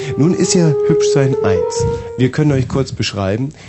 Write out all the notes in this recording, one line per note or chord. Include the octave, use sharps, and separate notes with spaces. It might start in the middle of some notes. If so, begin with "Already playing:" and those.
Already playing: G4
G#4
A4
B4
A#4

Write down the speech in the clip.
Nun ist ja hübsch sein eins. Wir können euch kurz beschreiben.